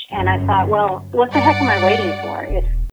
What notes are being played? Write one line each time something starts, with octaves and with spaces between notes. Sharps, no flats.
G1 F#2
G2 D5 F#5
D#1